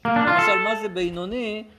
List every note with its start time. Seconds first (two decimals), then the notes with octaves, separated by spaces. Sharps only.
0.05 A#3
0.16 D4
0.27 F4
0.38 A4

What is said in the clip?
למשל, מה זה בינוני?